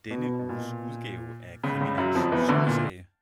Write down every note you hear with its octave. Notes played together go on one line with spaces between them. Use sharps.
B2
B2
B2
A#2
C#2 C#3
C#2 C#3
F#2 F#3
F2 F3
E2 E3
D2 D3
A#2